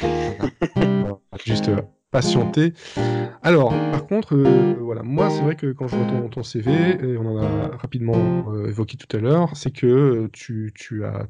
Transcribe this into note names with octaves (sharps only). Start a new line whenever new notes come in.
D#2 D#3 A#3 F4 G#4
C3 G3 D4
D#3 G#3 C4
F3 G#3 C4 F4
A#2 G3 D4 G4
D#3 A#3 D4 G#4
D3 G3 A#3 F4
D#3 G#3 D#4 G4 A#4
A#2 G#3 C4
G#2 G3 C4 F4 G#4
D#2 D#3 A#3
D2 C3 F3 C4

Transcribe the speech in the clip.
Voilà. voilà. Juste euh, patienter. Alors, par contre, euh, voilà, moi, c'est vrai que quand je vois ton, ton CV, et on en a rapidement euh, évoqué tout à l'heure, c'est que tu, tu as